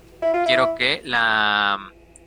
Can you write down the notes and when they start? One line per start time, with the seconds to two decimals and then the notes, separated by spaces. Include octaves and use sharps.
0.22 E4
0.34 F4
0.45 E4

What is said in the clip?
quiero que la,